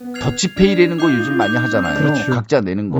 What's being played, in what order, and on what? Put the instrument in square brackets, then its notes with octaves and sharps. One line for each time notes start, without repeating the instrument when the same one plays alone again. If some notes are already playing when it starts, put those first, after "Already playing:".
Already playing: [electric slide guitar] B3
[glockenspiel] F6 G#6 C7 F7
[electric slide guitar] D4 [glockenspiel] F6 G#6 C7 F7
[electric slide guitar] D#4 [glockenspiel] D6 G6 C7 F7
[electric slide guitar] F4
D#4
F4
[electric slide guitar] D#4 [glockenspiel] D6 G6 C7 F7
[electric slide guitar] C4
[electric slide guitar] D4 [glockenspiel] D6 G6 C7 F7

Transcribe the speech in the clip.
더치페이라는 거 요즘 많이 하잖아요. 그렇죠. 각자 내는 거.